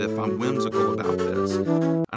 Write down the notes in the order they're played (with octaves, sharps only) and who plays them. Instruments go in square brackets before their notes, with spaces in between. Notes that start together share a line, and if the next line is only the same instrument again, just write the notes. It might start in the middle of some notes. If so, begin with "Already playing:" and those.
Already playing: [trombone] A2
[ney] E4
F#4
[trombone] A2 [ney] F#4
[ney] G4
[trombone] A2 [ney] G4
[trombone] F#2 [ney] A4
[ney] A4
[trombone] G2 [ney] G4
[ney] F#4
[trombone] E3 [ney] D4
[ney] C#4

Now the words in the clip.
if I'm whimsical about this. I